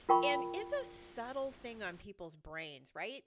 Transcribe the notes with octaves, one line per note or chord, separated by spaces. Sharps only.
F4 A#4 G5 B5 C#6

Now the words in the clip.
And it's a subtle thing on people's brains, right?